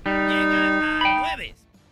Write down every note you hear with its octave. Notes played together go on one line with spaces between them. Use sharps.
G3 D#4
G5 B5